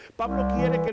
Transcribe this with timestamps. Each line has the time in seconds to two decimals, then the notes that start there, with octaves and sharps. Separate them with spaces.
0.20 C2
0.57 E3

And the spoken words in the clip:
Pablo quiere que